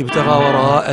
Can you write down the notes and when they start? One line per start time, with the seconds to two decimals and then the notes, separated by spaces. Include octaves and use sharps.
0.09 A3 E4 G4
0.25 B2
0.40 B3 D4 G4
0.56 B2